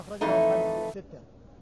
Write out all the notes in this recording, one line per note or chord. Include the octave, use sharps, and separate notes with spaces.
F2 E3 A3 D#4